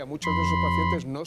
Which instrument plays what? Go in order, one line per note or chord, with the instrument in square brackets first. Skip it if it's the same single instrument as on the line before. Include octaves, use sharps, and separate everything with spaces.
[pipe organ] F2 B5 C6